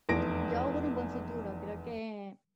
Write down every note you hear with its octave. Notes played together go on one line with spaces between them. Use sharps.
F1 E2 A#6 D7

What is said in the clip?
yo auguro un buen futuro. Creo que